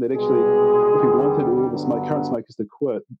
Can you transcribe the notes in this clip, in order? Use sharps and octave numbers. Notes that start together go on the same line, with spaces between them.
C2 B2 G3 G#3 B3 G#4
D#2 D3 G3 B3
G2 D3 F#3 B3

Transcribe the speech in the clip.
that actually, if we wanted all the smoke, current smokers to quit